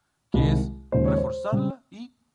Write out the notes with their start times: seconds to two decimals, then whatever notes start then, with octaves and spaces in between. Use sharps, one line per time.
0.34 C2 C3 D#3 G#3
0.92 D#2 C#3 F3 G#3 C5
1.05 C#5
1.18 C5
1.52 C#3 G3